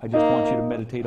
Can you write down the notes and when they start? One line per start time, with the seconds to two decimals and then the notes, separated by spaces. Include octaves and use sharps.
0.13 A#3 D#4